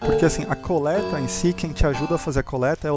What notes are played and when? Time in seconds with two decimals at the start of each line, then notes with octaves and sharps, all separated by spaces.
0.02 A#2 D3
0.20 C3
0.95 F#2 E4
1.94 C4 D4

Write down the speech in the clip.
Porque assim, a coleta em si, quem te ajuda a fazer a coleta é o